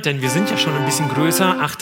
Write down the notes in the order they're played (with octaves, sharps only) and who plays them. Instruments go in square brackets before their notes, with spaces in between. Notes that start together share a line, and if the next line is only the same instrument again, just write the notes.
[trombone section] C3 [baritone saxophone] D4
[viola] C4 F4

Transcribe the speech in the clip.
denn wir sind ja schon ein bisschen größer, acht